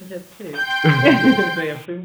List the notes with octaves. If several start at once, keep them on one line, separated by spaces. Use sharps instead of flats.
G5 C6 G6